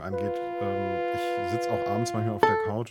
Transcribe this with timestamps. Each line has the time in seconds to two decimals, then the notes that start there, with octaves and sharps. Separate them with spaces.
0.12 F4 B4
2.43 A4